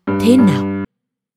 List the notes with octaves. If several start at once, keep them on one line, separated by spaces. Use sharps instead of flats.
G2
G2